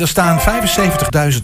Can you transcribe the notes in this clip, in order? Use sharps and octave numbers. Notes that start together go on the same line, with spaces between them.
E4 F4 C#5 F5
C5 G5
F4 E5
F#4 G4 D5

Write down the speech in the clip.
er staan 75.000